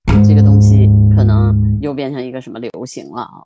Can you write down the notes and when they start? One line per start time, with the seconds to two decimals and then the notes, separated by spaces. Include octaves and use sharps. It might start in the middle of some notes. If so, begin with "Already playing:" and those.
0.08 D2 G#2